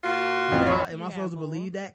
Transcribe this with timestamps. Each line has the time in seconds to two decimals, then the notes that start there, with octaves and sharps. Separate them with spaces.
0.04 A#2 F4 F#4
0.52 A1 F2
0.66 C#5 B5 C#6